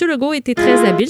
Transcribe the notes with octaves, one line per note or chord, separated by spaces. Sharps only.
G#3 E4 F4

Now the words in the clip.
Legault était très habile.